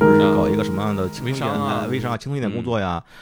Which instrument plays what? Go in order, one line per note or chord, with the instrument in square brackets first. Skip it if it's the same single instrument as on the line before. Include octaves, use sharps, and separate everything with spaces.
[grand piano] D#3 G#3 D#4 A#4
G#2 G#3 D#4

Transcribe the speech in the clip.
或者是搞一个什么样的轻松一点、微商啊。哎微商啊、轻松一点工作呀，